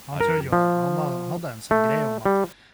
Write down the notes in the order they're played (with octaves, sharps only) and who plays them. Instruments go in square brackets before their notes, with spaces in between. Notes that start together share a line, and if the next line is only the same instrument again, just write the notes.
[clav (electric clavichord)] A#4
F3
A3
G3